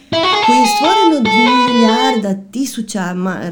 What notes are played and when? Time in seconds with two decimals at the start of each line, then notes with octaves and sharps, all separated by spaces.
0.13 E4
0.23 F#4
0.33 G#4
0.42 A4
0.64 G#4
0.84 A4
1.26 A4
1.46 B4
1.68 B4
1.89 A4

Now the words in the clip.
koji je stvoren od milijarda, tisuća